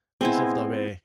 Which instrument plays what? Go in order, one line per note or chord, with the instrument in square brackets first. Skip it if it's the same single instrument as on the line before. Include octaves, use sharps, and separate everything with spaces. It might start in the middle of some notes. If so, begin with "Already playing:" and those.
[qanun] G#3 B3 E4 [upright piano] C4